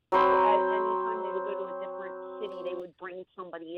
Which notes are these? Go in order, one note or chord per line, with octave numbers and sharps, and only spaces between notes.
F#3 C4 C5 B5